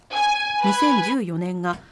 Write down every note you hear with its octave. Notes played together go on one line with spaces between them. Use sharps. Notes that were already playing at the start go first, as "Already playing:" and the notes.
G#5
B4 G#5